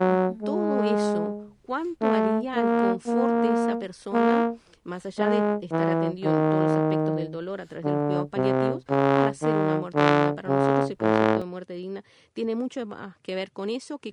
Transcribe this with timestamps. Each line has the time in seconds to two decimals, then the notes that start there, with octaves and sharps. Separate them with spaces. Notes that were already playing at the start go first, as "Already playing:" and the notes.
Already playing: F#3
0.42 G#3
2.02 A3
2.55 A#3
3.07 A#3
4.13 A#3
5.19 G#3
5.71 E3
6.25 D#3
7.84 D3
8.36 C3
8.90 C#3
9.42 D#3
9.95 D3
10.48 C#3
11.01 A2